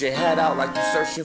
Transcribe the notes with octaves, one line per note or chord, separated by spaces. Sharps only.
F3 C4 D4 A#5
D#4 C5 G#5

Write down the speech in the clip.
your head out like you searching